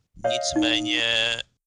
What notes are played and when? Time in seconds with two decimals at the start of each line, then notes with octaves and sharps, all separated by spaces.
0.24 C#5 D#5 F5
0.56 D#4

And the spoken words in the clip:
Nicméně